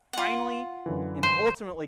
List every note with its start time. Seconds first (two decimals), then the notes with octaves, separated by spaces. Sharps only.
0.13 F4 F#5
0.86 F#2 D3 E3
1.23 C5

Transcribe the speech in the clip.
finally and ultimately